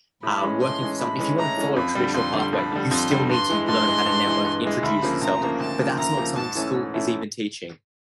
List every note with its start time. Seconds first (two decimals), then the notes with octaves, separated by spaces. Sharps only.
0.23 A2 B5
0.42 E3 G#3 C#4
0.61 A2 C6
0.81 E3 G#3 C#4
0.99 A2 B5
1.19 E3 G#3 C#4
1.38 A2 A#5
1.57 E3 G#3 C#4
1.76 F2 B5
1.95 D3 G3
2.14 F2 C6
2.34 D3 G3
2.53 F2 B5
2.72 D3 G3
2.91 F2 C6
3.11 D3 G3
3.29 G2 C6
3.49 E3 G#3
3.67 G2 C6
3.87 E3 G#3
4.06 G2
4.26 E3 G#3
4.45 G2
4.64 E3 G#3
4.83 D2 B5
5.02 C#3 F3 A#3
5.21 D2 A#5
5.41 C#3 F3 A#3
5.60 D2 A5
5.79 C#3 F3 A#3
5.98 D2 A#5
6.17 C#3 F3 A#3
6.36 G#2 A5
6.55 E3 A3 C#4 E4
6.74 G#2
6.94 E3 A3 C#4 E4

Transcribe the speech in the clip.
uh, working for someone. If you want to follow a traditional pathway, you still need to learn how to network, introduce yourselves. But that's not something school is even teaching,